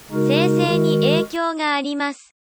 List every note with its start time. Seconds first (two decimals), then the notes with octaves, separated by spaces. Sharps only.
0.10 C#3 G#3 D#4 F#4 A#4
0.65 D#3 G#3 F#4 A#4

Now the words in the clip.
生成に影響があります。